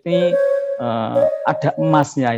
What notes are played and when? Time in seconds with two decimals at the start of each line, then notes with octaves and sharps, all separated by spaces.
0.11 C#5
0.21 C5
0.31 C#5
1.15 C#5
1.22 D#5
1.77 C#5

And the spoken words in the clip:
ini uh, ada emasnya